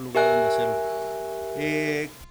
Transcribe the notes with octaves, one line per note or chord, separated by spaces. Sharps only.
G4 A#4 E5 G#5 F#6